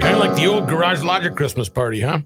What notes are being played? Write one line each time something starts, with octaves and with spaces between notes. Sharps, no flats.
F#2 C3 E3 A3 B3 C4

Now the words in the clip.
Kind of like the old Garage Logic Christmas party, huh?